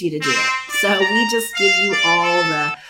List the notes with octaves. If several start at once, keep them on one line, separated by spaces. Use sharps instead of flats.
C4
D5
A#5
F5
D5
A4